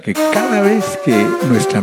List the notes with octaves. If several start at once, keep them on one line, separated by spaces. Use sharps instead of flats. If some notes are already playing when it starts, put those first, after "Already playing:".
D#4
F#4
G4
D5
F4
C5
G4